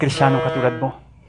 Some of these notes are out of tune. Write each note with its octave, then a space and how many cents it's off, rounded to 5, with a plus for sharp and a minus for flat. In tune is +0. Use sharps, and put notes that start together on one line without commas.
E3 -45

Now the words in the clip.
krisyanong katulad mo.